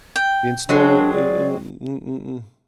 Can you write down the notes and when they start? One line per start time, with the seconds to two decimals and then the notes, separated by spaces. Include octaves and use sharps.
0.16 G5
0.69 F#3 G#3 C4 D4
1.14 D5